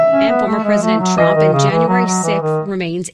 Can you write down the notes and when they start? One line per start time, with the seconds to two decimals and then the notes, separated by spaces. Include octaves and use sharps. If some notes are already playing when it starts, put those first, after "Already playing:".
Already playing: E5
0.11 C#4
0.29 B3
0.47 A3
0.63 G#3
0.82 A3
1.00 F#3
1.17 E3 D#5
1.35 D#3
1.53 C#3
1.70 E3
1.88 F#3
2.06 F#3
2.23 E3
2.42 D#3